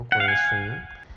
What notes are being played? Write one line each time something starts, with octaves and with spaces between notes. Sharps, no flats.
F#5
F5
G#5